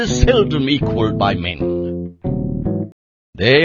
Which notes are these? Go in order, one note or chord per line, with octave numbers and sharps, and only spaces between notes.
D2 B2
G1 E2 A2 A3
F2 F3
D#1 C3 F#3
G#2 E3 F#3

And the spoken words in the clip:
is seldom equalled by men. They